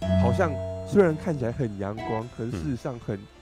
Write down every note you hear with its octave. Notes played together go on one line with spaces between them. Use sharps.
F#2 E5
E4 E5 F#5